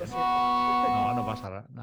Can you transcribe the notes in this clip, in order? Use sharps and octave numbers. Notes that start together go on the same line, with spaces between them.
B3 F#4